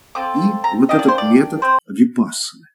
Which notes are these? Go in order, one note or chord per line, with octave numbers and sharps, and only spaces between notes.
C4 F4 A4 D6
A#5
A#3 D4 G4 D#5
D5
C5
D5
C4 C5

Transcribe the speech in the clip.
и вот этот метод випассаны.